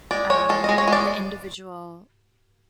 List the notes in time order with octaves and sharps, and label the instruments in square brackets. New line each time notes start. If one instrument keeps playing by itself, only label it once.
[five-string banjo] G#3 D5
G#3 C#5
G#3 A4
G#3 D#5
C#5
G#3 D5